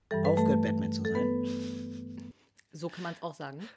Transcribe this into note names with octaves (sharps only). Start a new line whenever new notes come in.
G2 E3 G3 A4
B4
A3 A4
A4
B3 B4